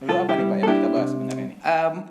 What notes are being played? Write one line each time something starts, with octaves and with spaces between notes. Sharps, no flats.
C2 F4 A4
E4 G4
G3
A4
D4 E4 G4
C3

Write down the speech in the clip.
Lalu apa nih pak yang mau kita bahas sebenarnya nih? Em,